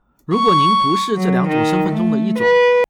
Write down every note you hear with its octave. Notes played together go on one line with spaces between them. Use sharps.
C#6
F#3
D#3
A3
B4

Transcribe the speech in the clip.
如果您不是这两种身份中的一种，